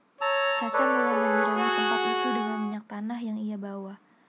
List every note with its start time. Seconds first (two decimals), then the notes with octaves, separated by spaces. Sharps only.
0.21 C#5 A5 A#5 E6
0.74 A4 B4 C#5 D5
1.10 G#4
1.56 F#4 G#5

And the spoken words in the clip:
Caca mulai menyirami tempat itu dengan minyak tanah yang ia bawa.